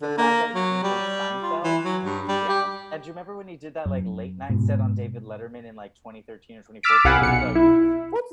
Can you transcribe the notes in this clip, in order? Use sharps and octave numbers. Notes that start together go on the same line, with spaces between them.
D3
A#3
F#3
G3
F4
E3
F#3
G2
G3
G4
F#2
G#2 B2
D6 E6 F6 A6 B6 D7
C2 F5 F#5 G#5 B5
B1 C#7
E4